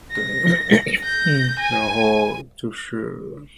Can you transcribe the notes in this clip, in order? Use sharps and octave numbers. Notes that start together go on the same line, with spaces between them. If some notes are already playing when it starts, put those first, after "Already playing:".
A#6
G6 A#6
G#5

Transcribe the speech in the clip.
对，嗯然后就是